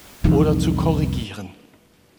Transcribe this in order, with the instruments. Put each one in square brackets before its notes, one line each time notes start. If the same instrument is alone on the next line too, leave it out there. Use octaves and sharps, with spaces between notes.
[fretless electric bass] C2 F2 [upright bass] E3 D#4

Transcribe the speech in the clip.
oder zu korrigieren.